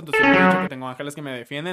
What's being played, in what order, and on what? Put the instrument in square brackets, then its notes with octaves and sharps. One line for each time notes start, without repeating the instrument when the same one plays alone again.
[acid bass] A4
C#4
F#3